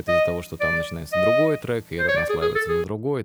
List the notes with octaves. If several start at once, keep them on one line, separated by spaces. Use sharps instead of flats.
D#5
D5
D#5
C5
C#5
D5
G#4
G#4
A4
G#4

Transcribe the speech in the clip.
это из-за того, что там начинается другой трек, и этот наслаивается на другой,